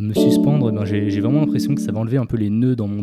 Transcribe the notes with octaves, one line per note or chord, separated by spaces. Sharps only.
F#3 A3 D4 D#4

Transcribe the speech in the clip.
me suspendre, ben, j'ai vraiment l'impression que ça va enlever un peu les nœuds dans mon